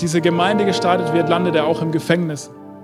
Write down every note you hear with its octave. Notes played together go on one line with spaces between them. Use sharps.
A#2 D3 D#3 G3 A3 A#3